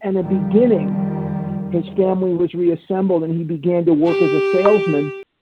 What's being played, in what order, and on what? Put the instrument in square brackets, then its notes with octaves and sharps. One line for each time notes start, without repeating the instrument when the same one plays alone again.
[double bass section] F2 D#3 F3 G3
[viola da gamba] G4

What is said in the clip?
and a beginning. His family was reassembled, and he began to work as a salesman